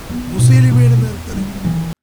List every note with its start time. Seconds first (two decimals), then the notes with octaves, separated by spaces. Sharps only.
0.09 B3
0.35 G#2 B2
0.71 B2
0.98 E2
1.33 G3 G#3
1.64 D#3 E3